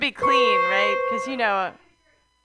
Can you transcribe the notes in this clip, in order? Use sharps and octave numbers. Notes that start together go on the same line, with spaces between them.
B4 C5 C#6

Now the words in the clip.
be clean, right? Because, you know,